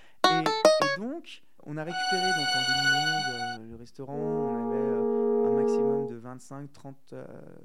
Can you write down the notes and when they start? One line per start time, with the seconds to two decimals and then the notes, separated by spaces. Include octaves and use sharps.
0.24 F#4
0.46 A4
0.65 D#5
0.82 C#5
1.88 F#5 F#6
4.14 A#3 G#4